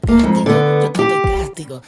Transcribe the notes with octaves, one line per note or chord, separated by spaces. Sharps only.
A#3
F2 G#2
D3 B3
G4